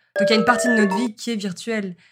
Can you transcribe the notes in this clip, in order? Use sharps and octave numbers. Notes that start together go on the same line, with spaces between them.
D5
A#4
E5
D#5
G4
A#5